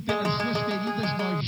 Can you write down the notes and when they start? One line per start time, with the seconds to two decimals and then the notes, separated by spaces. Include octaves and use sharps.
0.09 G#3
0.25 G#3
0.40 G#3
0.55 G#3
0.71 G#3
0.87 G#4
1.03 G#3
1.19 G#3